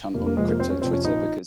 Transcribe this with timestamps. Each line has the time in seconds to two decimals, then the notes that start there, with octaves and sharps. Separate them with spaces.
0.14 F1 A#3
0.26 A#3
0.37 F2 C3 F3 G#3
0.48 A#3
0.59 F1 C4
0.70 C#4
0.82 F2 C3 F3 C4
0.93 C#4
1.04 A#1 D#4